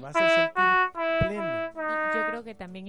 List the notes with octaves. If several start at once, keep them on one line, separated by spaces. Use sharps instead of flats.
E4
F#4
E4
E4
D#4